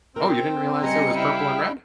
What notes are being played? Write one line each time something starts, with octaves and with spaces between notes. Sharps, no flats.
C4 A#4
C#3 G3 G#4 B4 D#5 A#5 C#7
E4 F5 G5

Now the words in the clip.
Oh, you didn't realize it was purple and red?